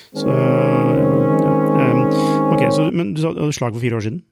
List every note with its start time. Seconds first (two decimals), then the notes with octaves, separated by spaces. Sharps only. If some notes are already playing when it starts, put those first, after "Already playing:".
0.15 D#3 G#3 C4 C#4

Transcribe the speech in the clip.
Så, ja. Um, ok, så, men du sa slag for fire år siden.